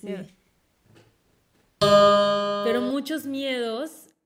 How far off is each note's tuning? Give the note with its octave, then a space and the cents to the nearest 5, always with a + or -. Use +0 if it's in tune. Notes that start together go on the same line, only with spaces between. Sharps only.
G#3 -35